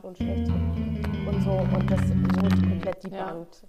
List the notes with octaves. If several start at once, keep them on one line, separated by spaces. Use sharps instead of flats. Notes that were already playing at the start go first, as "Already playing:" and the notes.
E2 A#3
E2
D#2 A3
G#3
D#2
G3
C2 F#3
F#3
C2
F#3
G3
F#2 F#3
F#2
F#2 F3
E3